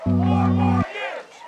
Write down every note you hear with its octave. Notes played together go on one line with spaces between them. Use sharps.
G2 F#3 B3